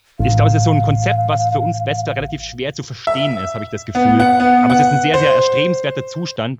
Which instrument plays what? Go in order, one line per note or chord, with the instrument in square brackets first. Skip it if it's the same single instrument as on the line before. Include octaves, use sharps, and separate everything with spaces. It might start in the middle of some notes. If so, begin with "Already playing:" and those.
[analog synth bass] A1 [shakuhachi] F5
[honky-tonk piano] E5
[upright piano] B3
F#5
B3
F#5
C5